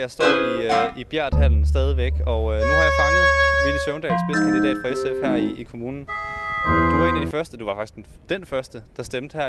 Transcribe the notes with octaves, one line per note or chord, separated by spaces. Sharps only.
C#4 E4 G4 G#4 B4 C5
G3 C4 F5 F#5
D2
C#5
F3
G#2 E6 G6 A6
C3
G#1
G#4 E5
E2 C5